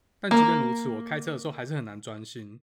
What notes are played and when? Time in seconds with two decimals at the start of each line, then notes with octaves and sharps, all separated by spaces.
0.31 A#3 A#4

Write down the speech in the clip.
但即便如此，我开车的时候还是很难专心，